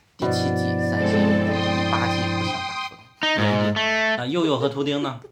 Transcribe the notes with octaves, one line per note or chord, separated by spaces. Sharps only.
G2 B2 F3 E4 D5
G#3 C4 A4
D#5 G5 C6 D#6
D#4
G#2
A3